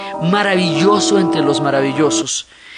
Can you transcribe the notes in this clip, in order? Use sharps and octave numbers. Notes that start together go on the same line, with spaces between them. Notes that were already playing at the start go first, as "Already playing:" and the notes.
Already playing: G3
D#4
G3
A2
F#4
A2
G3
D#4
D#4
G3
A2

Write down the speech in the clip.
maravilloso entre los maravillosos